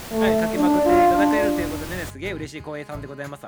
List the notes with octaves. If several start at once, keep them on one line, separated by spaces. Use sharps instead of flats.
A3
D4
F4
D4